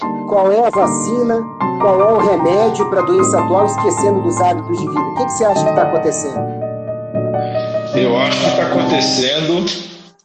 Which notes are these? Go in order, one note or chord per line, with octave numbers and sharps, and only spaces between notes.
D3 G3 A#3 D#4 A5 C6
C6
D3 G3 A#3 D#4 A#5 D6
C3 F#3 C4 A5 C6
A#5 D6
A#5 D6
A5 C6
C3 F#3 C4 G5 A#5
G5
F#5 A5
A#5 D6
C6 D#6
A2 G3 C4 D#4 C6 D#6
A5 C6
G5 A#5
A5 C6
A2 G3 C4 D#4 A5 C6
A5 C6
D#3 F#3 A3 C6
D6
A5 C6
G5 A#5
A5
D#3 F#3 A3 D#5 G5
D#5
D5 F#5
D#5
A#2 F#3 A3 D4 D5 F#5
D#5
D#5
A#2 F#3 A3 D4 D#5
D#5
D5 F#5
D#5
D#5
C3 G3 C4 D#4 D5
D#5
D#5
D5 F#5
C3 G3 C4 D#4 D5 F#5
A5
D#5 G5